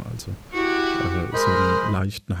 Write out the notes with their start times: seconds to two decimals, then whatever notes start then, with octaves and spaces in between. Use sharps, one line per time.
0.53 E4 F#4 G4
1.34 G#3 A#4 C5 D#5 B5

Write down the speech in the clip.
Also äh, so einen leichten